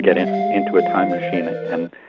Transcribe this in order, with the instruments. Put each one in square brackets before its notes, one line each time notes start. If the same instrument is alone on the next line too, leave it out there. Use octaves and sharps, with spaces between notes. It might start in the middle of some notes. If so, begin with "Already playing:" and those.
Already playing: [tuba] G3
[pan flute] F#5
F5
E5
F5
[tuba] G#3
[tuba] F3 [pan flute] F5
[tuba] E3 [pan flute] C5
[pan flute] C5
D5
B4
A#4
B4